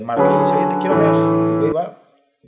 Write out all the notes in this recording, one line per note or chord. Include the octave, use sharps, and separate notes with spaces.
D3 F#3 C#4 G#4 B4
A2 E3 A3